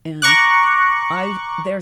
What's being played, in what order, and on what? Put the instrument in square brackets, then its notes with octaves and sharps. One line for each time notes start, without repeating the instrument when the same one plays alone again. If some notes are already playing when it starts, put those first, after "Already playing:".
[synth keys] A#5 C#6 D6 F#6